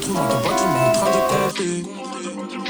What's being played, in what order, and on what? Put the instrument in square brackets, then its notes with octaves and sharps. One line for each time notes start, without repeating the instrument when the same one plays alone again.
[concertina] A#3 C#4 E4
[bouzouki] C#5
[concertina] E4 F4 F#5
[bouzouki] E5
[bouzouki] E4 C#5 [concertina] F#4 C5
[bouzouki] D3 D#3